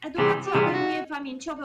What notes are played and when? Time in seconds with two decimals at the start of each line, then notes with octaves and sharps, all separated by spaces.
0.18 C3 E3 G3 B3 G#4
0.46 G4
0.55 C3 E3 G3 B3 G#4
0.65 F4
0.73 F#4